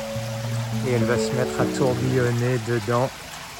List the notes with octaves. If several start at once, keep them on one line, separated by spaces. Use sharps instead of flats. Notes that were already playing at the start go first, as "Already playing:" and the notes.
Already playing: A3 C#5
A#2
A#2
A3
A3 C#5
A4
A3
F#4
F#3 D#4
F#2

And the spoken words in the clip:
et elle va se mettre à tourbillonner dedans.